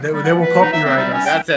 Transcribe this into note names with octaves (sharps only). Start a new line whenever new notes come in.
G3
F#5
B4
D#4
E5
C4
G3
C#4
G5